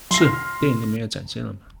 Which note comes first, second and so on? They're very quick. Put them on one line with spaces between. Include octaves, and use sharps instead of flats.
C6 C7 A#6 F6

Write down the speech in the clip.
是电影里面也展现了嘛？